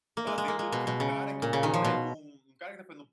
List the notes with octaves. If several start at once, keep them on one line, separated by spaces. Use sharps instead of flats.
A#3
G#3
G#3
A#3
G#3
B2
B2
C#3
A#2
C#3
D#3
F3
B2